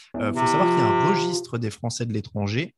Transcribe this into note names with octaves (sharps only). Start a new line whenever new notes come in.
E2
C3
F3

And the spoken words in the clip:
Il euh, faut savoir qu'il y a un registre des Français de l'étranger.